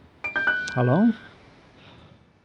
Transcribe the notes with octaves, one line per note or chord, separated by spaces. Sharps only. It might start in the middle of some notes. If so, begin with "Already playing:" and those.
D7
G6
F#6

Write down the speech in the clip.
Halo?